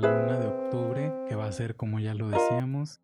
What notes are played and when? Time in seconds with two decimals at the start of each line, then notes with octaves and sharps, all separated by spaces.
0.02 C4 G#4 B4 E5
2.33 D4 F4 A#4 D#5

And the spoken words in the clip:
luna de octubre, que va a ser, como ya lo decíamos,